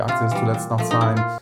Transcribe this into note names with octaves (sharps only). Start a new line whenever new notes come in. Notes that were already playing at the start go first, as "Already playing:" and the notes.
C3 F4
E3 G3
A#2
F3 A3
D#4
A#2 E4
F4